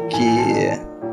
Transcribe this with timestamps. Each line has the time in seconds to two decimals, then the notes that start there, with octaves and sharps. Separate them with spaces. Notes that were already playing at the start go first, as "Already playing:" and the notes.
Already playing: E3
0.13 A2 G#5
0.38 A5
0.50 E3